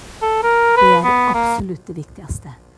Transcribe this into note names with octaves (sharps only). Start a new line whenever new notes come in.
A4
A#4
B4
B3
A#3